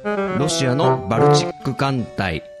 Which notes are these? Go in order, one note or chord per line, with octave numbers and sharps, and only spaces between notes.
G#3
G3
F#3
F3
E3
C3
D3 F3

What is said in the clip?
ロシアのバルチック艦隊